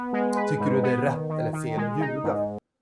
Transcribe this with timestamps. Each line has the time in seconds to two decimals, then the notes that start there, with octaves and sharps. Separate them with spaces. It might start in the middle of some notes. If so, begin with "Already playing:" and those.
Already playing: B3
0.13 G#3
0.36 B4
0.60 G#2
0.83 B3
1.07 D#3
1.30 D#3
1.53 D#3
1.77 G#3
2.00 D#4
2.24 G#2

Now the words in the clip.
tycker du det är rätt eller fel att ljuga?